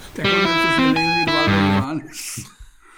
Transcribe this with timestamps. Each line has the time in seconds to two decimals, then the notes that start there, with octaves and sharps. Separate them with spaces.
0.25 G3
0.45 E4
0.78 C4
0.96 G#5
1.28 E4
1.47 G2